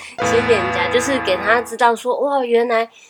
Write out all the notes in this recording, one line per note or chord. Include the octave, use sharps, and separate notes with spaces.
E2 A2 B4 F5